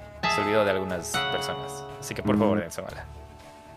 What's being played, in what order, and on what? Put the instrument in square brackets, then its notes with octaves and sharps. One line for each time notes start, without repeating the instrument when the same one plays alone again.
[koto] G#4 E5 A5 [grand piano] G#5
[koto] C#3 F#5 [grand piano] E6
[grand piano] G#2